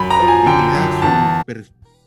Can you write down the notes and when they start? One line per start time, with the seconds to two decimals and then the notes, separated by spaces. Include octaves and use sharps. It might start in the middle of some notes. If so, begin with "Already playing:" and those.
Already playing: F#2 B5
0.10 A#5
0.19 F3
0.28 G#5
0.46 D3 G5
0.75 F#2
1.02 E2 A5